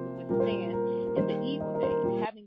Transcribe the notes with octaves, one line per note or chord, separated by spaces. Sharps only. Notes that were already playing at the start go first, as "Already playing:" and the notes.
Already playing: C3 F3 A#3 C5
A#2 G3 A#3 A#4
C5
A#4
A#4
A#4
D#3 G3 A#3 C5
A#4 D#5
A#4 D#5
C5
A#4
A#2 G3 A#3